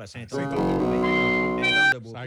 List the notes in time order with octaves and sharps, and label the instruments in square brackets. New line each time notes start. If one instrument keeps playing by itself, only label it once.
[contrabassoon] C#3
F#1
B1
[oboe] C6
G5